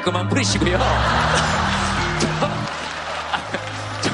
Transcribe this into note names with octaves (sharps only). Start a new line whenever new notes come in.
G#2 G3 D4 G4
C2 A#2 G#3
D#2 D#3 A#3
G1 F2 C3 G3
G2 D#3 A#3 F4
A#2 G#3 D4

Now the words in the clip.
그만 부리시고요. 저,